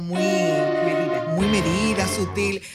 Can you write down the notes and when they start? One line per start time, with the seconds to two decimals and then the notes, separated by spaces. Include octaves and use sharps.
0.15 D4 F4 F#4 D#5
1.40 D2 A3 C5 C#6
2.01 F#2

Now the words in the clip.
muy medida, muy medida, sutil.